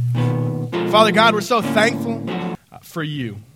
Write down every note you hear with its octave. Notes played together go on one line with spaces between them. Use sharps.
A#2 D#3 B3
B2 F3 G#3 F4 A4 A#4
A2 D3 A#3 C#4
F3 F#3 A3 D4 F#4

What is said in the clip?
Father God, we're so thankful uh, for you.